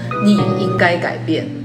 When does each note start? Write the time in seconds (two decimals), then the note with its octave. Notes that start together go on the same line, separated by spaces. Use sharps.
0.11 C3 B4 D#6 F#6
0.38 A#2 D3 F#3 G3 A#3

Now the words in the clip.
你应该改变